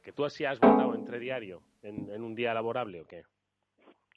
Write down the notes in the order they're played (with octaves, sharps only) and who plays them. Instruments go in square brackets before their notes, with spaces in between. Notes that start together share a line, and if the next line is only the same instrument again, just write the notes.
[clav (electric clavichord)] G#3 A3 B3 C#4 E5 G5